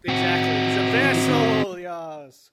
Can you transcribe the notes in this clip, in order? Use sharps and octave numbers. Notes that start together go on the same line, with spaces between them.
C4 F#4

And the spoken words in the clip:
Exactly. He's a he do vessel, yes.